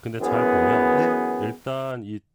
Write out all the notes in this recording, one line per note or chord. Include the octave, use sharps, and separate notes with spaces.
F#2 E3 B3 G#4